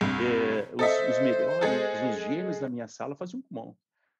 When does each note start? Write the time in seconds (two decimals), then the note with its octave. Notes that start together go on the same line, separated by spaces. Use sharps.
0.01 C2 G2
0.79 A4 C5 D#5 E5
1.61 G#3 G#4 A4